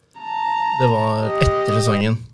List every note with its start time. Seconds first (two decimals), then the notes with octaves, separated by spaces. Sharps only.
0.21 A5 A#5
1.22 G4 D#5